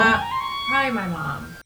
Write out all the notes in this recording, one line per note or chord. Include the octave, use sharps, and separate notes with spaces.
G5
G#5
A#5
C6
C#6
E6
F6
G6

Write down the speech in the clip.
my- probably my mom.